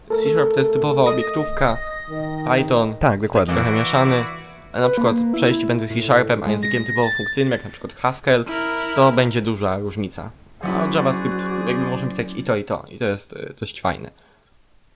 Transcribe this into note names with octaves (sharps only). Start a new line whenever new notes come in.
A3 A4 A#4
D#5 D#6 A#6
D#3
E3 A#3 E4 F#4 D5
B4
A#3
E4
A2
G#3
A#6
A6
E4 A#4
F#3 C#4 E4 F#4 G#4 C5 D5